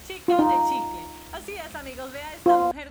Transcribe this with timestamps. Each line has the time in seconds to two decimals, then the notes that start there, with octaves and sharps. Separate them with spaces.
0.28 F4
0.39 D#4
2.46 F4